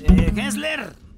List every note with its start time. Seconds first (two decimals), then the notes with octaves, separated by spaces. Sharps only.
0.08 F#3
0.18 F3
0.27 G#3